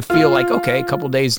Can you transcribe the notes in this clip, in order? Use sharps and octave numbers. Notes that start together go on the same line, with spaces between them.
F4